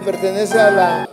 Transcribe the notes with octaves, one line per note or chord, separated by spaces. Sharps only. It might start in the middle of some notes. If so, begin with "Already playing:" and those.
Already playing: D#2 C#3 F#3 D#5
F5
D#2 C#3 F#3 G5
A5
G#5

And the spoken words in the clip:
pertenece a la,